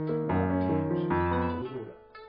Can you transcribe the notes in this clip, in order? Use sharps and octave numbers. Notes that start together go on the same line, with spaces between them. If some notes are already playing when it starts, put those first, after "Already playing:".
Already playing: D#3
A#3
F#2
C#4
D#3
F3
F2
B3